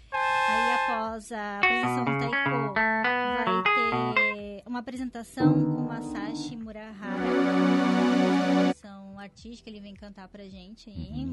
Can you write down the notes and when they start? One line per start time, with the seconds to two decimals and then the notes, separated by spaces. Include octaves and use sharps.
0.14 C5 G#5 A5
1.63 F#4
1.83 B2
2.07 C#3
2.33 C#4
2.46 C#3
2.76 A3
3.04 B3
3.47 F#3
3.66 G#4
3.92 B2
4.17 C5
5.40 D3 D#3 B3 D#4
7.01 F#3 B3 C#4 D5 F#5